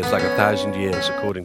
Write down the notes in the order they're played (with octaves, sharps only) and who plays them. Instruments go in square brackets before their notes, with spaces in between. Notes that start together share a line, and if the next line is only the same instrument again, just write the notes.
[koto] B3
C#4
C#4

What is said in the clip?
is like a thousand years according